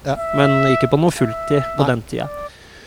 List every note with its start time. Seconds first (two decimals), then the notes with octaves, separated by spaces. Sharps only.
0.18 E5
1.18 E5
2.18 D5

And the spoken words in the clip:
ja. men ikke på noe fulltid på Nei. den tida.